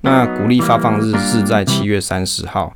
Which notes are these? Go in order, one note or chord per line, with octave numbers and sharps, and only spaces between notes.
F#3 B3 D#4
E3 G3 A#3
G3 A#3 D4 F4 A#4
C3 E3 G3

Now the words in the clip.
那股利发放日是在七月三十号。